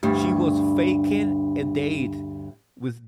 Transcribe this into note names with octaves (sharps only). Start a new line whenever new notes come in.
D2 G2 G3